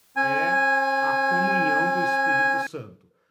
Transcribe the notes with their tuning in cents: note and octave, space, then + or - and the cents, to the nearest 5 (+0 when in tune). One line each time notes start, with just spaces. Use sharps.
C4 +45 G#5 -10